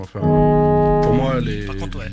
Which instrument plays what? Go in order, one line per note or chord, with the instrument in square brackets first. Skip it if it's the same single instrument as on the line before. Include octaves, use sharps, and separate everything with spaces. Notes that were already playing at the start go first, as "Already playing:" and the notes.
[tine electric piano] D#3 F#3 B3 [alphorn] G#3